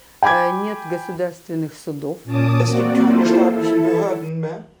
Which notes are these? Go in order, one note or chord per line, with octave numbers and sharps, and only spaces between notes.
G5 G#5 B5 D6 G#6
A#2 C#4 A5 D6 D#6
A#3 C4 F#4 D5
A#3 E4 F4 A4 C5
E4 A4